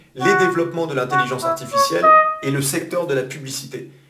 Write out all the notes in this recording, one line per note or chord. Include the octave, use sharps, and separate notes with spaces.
F#4
F#4
E4
C#5
D#5